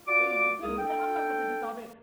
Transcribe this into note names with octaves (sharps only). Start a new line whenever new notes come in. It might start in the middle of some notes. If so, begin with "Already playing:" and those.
F4 F#4 D5 D6
C2 G#3 G#4 A#4 D#6
D4 A4 G5